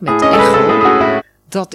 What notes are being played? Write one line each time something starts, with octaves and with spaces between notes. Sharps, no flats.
A2 G#4
C#4 D#5
A4
G#3 B4
G#3 A4
A2 G#4
G#4
C#4 F#4
A2 E4